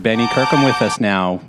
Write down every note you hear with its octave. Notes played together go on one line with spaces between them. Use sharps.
F#5 A5 A#5 D6 G6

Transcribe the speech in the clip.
Benny Kirkham with us now.